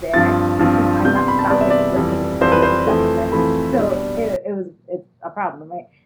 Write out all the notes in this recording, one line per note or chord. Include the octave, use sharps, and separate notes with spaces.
G2 F3 C4 A6
G2 F3 C4
C3 G3 B3 G6
C6
B5
A5
C3 G3 B3 D5
E5
D5
F2 E3 G3
F2 E3 G3 C5
B4
C5
F2 E3 A3
F2 E3 A3 B5
B2 G3 D4